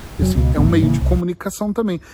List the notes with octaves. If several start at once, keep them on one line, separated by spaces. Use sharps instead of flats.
F1 F#3
C#2 B2
A1 D2 B3
G2
A1 C#3 E3 A#3
C2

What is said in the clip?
E, assim, é um meio de comunicação também.